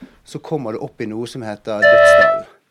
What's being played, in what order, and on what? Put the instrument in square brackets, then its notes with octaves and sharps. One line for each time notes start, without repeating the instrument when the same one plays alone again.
[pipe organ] D5 [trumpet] E5